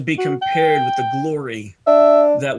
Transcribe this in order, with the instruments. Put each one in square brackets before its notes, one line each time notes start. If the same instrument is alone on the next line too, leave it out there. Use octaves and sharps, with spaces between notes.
[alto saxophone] F#4
G5
[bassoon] D4 [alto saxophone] E5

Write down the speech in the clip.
be compared with the glory that